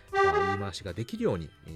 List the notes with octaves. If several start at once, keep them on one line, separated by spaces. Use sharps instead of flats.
G4
G#4
G4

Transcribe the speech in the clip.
まあ、言い回しができるように